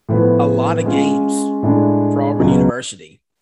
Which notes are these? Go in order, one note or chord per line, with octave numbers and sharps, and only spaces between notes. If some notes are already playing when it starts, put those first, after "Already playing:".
A2 F3 B3
G#3 C#4 F4
A2 G#3 D4
C#2 B2 F#3